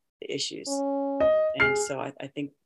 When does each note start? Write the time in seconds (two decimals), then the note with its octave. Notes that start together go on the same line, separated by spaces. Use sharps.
0.68 C#4
1.20 D#5
1.60 G#4 F6 C7